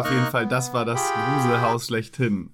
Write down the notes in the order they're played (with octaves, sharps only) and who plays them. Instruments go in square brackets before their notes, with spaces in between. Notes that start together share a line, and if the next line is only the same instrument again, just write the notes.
[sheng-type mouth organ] A#3 D#4 D#5 C#6 F6 F#6
B3
F4 G4 G#4 G5 B5